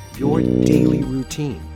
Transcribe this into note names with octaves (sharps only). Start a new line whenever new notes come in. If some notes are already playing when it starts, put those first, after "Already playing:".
B1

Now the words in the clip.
your daily routine.